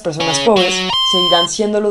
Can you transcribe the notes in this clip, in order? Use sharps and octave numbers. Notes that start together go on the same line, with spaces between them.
C#4 G#4
F#3
A#5 C6